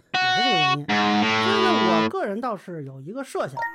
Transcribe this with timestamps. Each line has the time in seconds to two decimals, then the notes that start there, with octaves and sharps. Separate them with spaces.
0.14 F#4
0.90 G#2
1.22 A2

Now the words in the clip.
也是这个原因。所以呢，我个人倒是有一个设想，